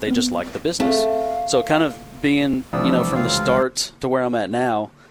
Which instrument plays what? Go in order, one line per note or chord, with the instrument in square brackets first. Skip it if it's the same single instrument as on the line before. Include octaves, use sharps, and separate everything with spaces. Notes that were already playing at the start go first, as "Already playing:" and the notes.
[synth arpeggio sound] B3 C4
[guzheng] A3 [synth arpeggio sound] C4 G#4 [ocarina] F5
[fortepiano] C2 D4 D#6 [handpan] E3 [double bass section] F3 A3 [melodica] G3 E6
[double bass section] C#2 F#3 [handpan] G#3 [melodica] C4 F4 F5